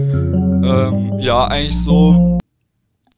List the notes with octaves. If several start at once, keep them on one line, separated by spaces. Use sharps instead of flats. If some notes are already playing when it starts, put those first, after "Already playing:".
Already playing: C#3
F2
F#3
F2
G#2
G3
G3
A#1
A#1
A#1
F3
F3